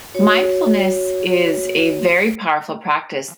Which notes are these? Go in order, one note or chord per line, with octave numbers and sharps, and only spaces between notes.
F#4 C#5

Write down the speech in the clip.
mindfulness is a very powerful practice.